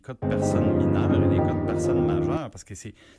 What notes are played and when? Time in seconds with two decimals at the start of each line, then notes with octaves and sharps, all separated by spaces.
0.22 G1 G#3 C4
0.42 D#4 G4
0.51 F2 C#3 F3
0.61 C#4 F4
0.80 G1
1.09 F2 C#3 F3
1.38 D#2 D#4 G4
1.67 D#3 F4
1.76 D#4
1.84 C#4 F4
1.96 D#2